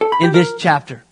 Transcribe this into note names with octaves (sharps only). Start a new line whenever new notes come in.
A4
B5
G4
A#4